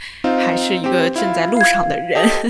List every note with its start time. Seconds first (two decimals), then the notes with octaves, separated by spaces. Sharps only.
0.24 C4 D#4 F4
0.84 C4 G4
1.16 E4 F4
1.57 F5 G#6
2.15 G4 A4 D#5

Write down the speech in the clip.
还是一个正在路上的人，